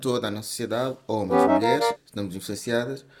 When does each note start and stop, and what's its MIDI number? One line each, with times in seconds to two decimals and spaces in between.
1.30 1.45 59
1.30 1.45 61
1.30 1.45 67
1.30 1.45 71
1.47 1.57 61
1.47 1.57 63
1.47 1.57 76
1.63 1.75 70
1.63 1.75 77
1.80 1.90 70
1.80 1.90 74
1.80 1.90 77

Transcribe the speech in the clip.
toda a nossa sociedade, homens, mulheres, estamos influenciadas